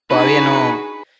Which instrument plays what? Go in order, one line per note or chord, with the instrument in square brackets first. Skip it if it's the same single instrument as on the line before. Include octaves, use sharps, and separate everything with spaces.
[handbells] D4 D#4 [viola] F#4 G#4 [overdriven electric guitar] B4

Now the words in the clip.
Todavía no,